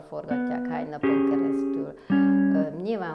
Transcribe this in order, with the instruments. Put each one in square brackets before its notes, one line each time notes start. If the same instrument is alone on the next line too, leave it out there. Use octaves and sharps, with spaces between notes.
[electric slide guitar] B3
C#4 G4 G#4
G3 C#4